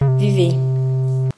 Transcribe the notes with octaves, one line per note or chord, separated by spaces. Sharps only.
C#3
C3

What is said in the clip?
viver.